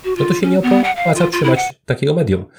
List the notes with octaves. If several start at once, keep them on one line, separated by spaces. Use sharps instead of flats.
F#4
F4
C#4
B3
F#5
F5
F4
F4
E4
F#5